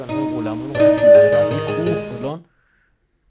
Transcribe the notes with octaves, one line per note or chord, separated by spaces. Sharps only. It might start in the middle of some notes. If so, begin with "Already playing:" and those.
D#4
D4
D#4
D4
G#3
D#3
D#3
G#3
G#3